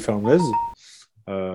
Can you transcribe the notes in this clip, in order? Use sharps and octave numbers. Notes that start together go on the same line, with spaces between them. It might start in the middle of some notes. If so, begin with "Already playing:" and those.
A5
A#5
A#5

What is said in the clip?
Fernandez.